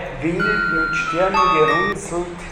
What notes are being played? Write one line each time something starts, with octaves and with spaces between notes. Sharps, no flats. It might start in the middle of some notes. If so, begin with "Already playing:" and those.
F6 F#6
E6
A5 C#6 D#6
D6 A#6